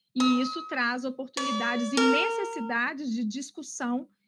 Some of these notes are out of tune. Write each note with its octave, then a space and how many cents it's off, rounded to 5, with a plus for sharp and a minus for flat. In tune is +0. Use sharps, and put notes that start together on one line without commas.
D#6 +40
D5 -45
A#4 -25